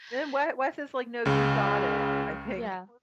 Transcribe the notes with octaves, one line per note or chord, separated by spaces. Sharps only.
C#2 C#3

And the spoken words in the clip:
Then Wes, is like, "No, you got it." I think. Yeah.